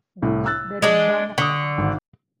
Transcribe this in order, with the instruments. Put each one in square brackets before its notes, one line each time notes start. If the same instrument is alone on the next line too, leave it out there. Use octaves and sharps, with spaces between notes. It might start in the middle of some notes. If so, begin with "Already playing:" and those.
[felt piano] C2 A2
E6 F#6 A6
[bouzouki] G#3 D4
[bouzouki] D3 [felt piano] C#6 D#6
[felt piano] G#1